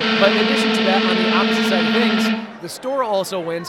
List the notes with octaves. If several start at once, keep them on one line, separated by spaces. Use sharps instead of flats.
A3 A#3